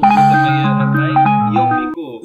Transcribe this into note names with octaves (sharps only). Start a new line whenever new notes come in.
G#3 G5
G#5
C#3 G5
D#4
C#3
G#3
C#3
D#4
C#3
G5
G#3 G#5
A#2
B3 G5
D#4